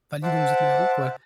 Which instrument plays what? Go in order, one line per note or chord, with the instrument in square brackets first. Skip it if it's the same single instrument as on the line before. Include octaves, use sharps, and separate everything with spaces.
[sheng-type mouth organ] C5 E5 F#5 A5 D6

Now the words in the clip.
Enfin, lit dont vous êtes le héros. Ouais.